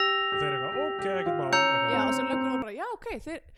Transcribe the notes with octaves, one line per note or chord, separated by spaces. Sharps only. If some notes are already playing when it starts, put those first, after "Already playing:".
Already playing: G4 E6 A#6 F7
G4
G4
G4
F4
C#4 A#5 E6 G6 C#7 F7
C4
C4